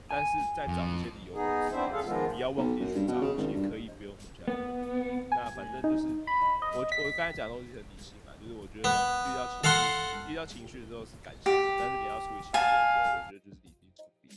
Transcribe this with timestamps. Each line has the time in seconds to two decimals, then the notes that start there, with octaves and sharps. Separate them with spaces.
0.11 G#5
0.67 F2
1.34 B3 D#4 G#4
1.72 B3 C4 D4 E4 C5 E5
1.92 F#2 G#4 A4 F5
2.04 D#3 F3 G#3 B3 F4
2.58 B1
2.80 F#2
2.95 G2
3.08 B2
3.21 C#3
3.38 G#1
3.54 G2
4.48 B3
5.32 G#5
5.84 D#4
6.27 B5
6.62 D#5
6.92 B6
8.84 B3
9.64 A4 F5 F#5 A#5 C6
11.46 G4
12.54 F5 G#5 A5